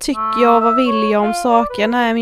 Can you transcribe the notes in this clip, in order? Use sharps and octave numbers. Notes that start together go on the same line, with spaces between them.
A3
E5
C#5
F4
D5
B4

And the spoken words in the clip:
tycker jag, vad vill jag om saker, nej men